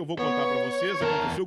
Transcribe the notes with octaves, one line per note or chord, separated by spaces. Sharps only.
B3 C#5
E2 A#4 A5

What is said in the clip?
eu vou contar para vocês aconteceu